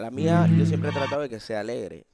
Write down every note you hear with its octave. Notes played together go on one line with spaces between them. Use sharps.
G#2 E3
A5 A#5 C#6 D6 G6